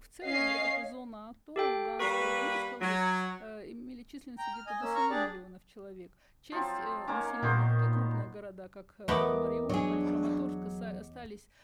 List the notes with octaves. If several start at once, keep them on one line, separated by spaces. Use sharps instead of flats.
C#4 C#5 D#5 F5 C7
G4 A4 G5
G3 A#3 B4 C#6 B6
F#3 F#4
G5 A#5
F6
D#5 G#5
A#3 C#4 E6
A#4 A#5 C#6 F6
D4 G4 G#4 D5
F3 F#3 C4
D#3 A#3 C#4
A#2 D#3 B3 C5
E2 A3 B3 A#4 D#5 D6
F#3 D4 G#4